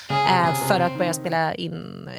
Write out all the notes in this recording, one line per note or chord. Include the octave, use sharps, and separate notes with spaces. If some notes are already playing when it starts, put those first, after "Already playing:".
C#3 G#4
C3
C#3 G#4
C3
C#3 C4
D#3
D#3